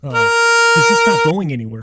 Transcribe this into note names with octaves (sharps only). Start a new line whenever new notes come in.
A#4